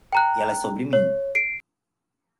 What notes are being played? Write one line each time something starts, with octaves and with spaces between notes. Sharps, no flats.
G5 A#5 F#6
C#5
C7 D7